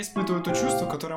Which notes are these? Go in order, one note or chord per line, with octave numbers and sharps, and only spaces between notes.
E4 F4 G#5 C#6
C#2 A#2 E4 G4 C5 F5 G5